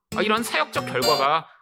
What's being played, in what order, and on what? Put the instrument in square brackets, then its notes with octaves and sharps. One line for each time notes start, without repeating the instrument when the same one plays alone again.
[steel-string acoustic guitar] A3
G4
B2 C5
[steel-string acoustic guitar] A3 F#4 [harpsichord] D5 F5 A#5